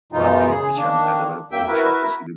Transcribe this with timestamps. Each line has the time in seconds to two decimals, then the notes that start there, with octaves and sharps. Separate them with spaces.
0.12 F#2 B2 E3 G#3 D#4 F4
0.47 C#3 G#4
0.76 D#3 A#3 D4
1.51 F2 A#3 E5 G5
1.68 E4 F#4 A#4 B4 E5